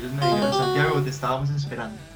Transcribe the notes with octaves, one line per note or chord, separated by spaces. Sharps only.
F4
G#3
C#4
G4
F#4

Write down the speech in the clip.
Ellos me dijeron, Santiago, te estábamos esperando.